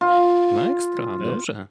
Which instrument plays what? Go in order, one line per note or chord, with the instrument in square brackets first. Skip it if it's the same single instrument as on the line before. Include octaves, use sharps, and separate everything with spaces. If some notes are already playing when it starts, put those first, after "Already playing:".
[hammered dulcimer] F4